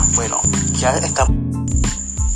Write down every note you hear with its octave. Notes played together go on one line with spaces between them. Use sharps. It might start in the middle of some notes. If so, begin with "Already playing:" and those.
Already playing: E2 C#3 G3
E2 C#3 G3
E2 B2 A3 C#4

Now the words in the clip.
Bueno, ya está.